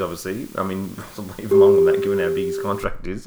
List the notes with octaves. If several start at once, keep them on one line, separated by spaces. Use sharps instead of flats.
G4